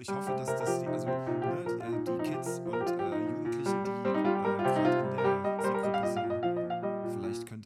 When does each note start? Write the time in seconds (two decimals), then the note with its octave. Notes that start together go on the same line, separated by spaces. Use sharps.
0.08 G3
0.27 C3 G4
0.47 C3 A#4
0.60 A#4
0.67 F3 G4
0.86 C3 D#4
1.06 C3 C4
1.26 A#2 D#4
1.42 G4
1.46 F3 F4
1.66 A#2 A#4
1.80 F4
1.87 A#2
1.93 D#4
2.06 F3 C4
2.19 D#4
2.26 C3
2.33 G4
2.46 F3 A#4
2.66 F3
2.73 A#4
2.80 G4
2.86 F3 F4
2.99 G4
3.05 F3
3.12 D#4
3.26 A#2
3.45 A#2
3.66 G3
3.84 G3
4.05 G3 C4
4.14 D#4
4.24 G3 F4
4.35 G4
4.45 G3 A#4
4.59 F4
4.64 C3 G4
4.76 D#4
4.84 C3 F4
5.04 G3
5.18 A#4
5.24 G3 G4
5.44 G3 D#5
5.59 A#4
5.63 G3 C5
5.74 A#4
5.83 G3 D#5
5.94 F5
6.03 A#2 D#5
6.16 F5
6.23 A#2
6.30 D#5
6.43 F3 F5
6.56 D#5
6.63 A#2
6.70 F5
6.82 G3 D#5
7.03 A#2
7.23 A#2